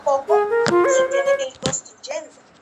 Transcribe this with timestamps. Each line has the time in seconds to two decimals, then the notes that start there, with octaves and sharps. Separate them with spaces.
0.29 G#4
0.50 A#4
0.70 F4
0.85 C#5
0.91 C5
1.11 C#5
1.25 C#5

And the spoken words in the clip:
poco se tiene que ir construyendo.